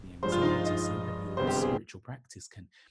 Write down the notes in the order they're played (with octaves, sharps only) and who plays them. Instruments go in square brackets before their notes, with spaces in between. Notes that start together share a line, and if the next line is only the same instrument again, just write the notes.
[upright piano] G2 F3 G#3 C5
F4
D#4
F4
D#5
D2 C3 G3 B3 C5
G4
G#4